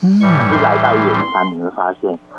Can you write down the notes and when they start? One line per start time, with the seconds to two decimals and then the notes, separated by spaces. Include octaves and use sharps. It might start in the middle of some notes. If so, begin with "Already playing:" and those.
0.21 A2 E3 G3 C#6
0.52 C6
0.84 C6
1.14 C6